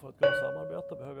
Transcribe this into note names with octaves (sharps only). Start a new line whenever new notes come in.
C#5